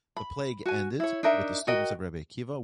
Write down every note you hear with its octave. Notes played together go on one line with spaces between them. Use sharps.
B5
F#4 G#5
E4 C#5
D4 D#4 A#4 E5
F#4 A#4 D#5 G5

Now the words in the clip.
the plague ended with the students of Rebbe Akiva.